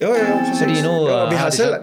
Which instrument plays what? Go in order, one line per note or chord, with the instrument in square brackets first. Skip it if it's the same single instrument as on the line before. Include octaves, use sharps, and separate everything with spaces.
[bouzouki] C#3 A4 G#5 [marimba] E3 B3 E4 [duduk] C4 [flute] A6